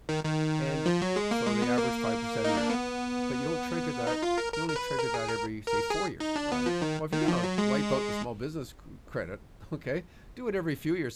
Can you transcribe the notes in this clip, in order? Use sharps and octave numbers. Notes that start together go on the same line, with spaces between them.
D#3
D#3
F3
F#3
G#3
A#3
G#3
B3
A#3
D#4
D4
B3
D#4
F4
A#4
A#4
A#4
B4
A#4
G#4
A#4
A#4
G#4
D#4
D4
B3
F3
D#3
D#3
F3
F#3
G#3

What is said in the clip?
And so they average 5% a year. But you don't trigger that, you only trigger that every, say, four years. Right. Well, if you're going to wipe out the small business credit, okay, do it every few years.